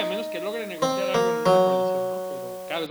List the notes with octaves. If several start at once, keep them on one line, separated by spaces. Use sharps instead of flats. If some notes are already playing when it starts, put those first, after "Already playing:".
Already playing: D#4
C4
A#3
F#3